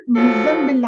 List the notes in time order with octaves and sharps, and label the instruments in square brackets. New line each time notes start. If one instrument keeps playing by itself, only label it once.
[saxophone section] F3 F#3 A4